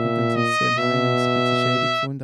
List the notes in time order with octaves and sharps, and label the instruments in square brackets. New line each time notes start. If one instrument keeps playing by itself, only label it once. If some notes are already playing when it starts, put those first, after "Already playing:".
Already playing: [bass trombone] A#2 [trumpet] E5
[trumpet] D#5
[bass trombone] B2 [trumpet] E5